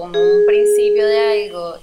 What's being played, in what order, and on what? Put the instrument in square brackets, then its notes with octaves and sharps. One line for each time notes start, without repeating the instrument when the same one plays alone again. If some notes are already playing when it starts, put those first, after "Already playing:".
[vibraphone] G#4